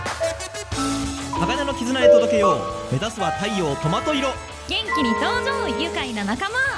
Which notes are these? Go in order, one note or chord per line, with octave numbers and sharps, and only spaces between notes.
C#5 E5
C#4 E6
E4 A#5 B5
E4 B4 D5
A#4 G5 C#6 D#6
D#5 G5
E4
A4
G#3 A#4 C6 B6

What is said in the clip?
鋼の絆へ届けよう。目指すは太陽トマト色。元気に登場愉快な仲間。